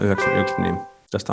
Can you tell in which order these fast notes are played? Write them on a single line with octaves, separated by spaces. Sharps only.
B4 G4 C5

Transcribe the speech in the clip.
1991, niin tästä